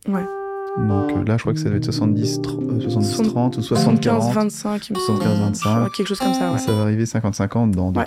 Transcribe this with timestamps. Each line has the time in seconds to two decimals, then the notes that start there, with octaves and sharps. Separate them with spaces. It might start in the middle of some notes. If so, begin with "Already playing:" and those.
0.09 G4
0.89 D3
1.45 D#3
1.72 B2
1.96 D4
2.22 G4
2.61 C4
2.84 F4
3.75 D3 F3 A3 G4 F5
4.95 F#4
5.20 F3
5.62 D6
6.20 C4
6.67 B4